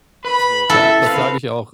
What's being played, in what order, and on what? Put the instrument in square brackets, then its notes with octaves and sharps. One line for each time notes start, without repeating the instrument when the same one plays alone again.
[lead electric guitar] B4 [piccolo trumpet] B5
[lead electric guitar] E4 [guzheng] A4 [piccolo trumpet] E5
[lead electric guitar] C4 B4 [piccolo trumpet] F5